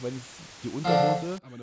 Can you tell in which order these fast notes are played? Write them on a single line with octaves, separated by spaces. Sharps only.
F3 D3 D4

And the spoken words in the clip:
wenn es die Unterhose